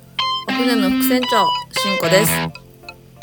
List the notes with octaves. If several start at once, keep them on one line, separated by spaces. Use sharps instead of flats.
C6
C4
B5
C5
E3
E2